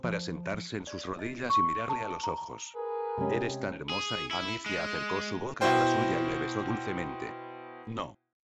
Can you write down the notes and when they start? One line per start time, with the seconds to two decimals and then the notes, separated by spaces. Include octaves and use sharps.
0.04 F3
0.87 D5
1.19 D#5
1.50 C#6
1.89 A5
2.23 A#5
2.75 G#4 A#4 B4
3.17 C3 G#3 C#4
3.90 G#4
4.31 E4
4.66 G#3
5.61 B2 E4 F#4 C5 G5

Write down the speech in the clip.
para sentarse en sus rodillas y mirarle a los ojos. Eres tan hermosa y Amicia acercó su boca a la suya y le besó dulcemente. No.